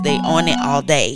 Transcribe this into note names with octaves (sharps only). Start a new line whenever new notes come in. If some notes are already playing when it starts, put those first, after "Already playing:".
Already playing: F#3
B3 G#5
F#5
B3
G#5
B3
F#5